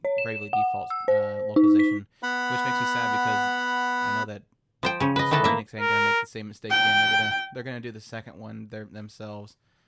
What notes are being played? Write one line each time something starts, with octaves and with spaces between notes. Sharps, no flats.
C#5
E7
F#5
E6
C5
D#4
B6
B3 F#5 B5
F3 C5 G5
C#3 C#4
B4 D#5
D#3 E3 A4 B4 D#5
A#3 E5
A#4
G5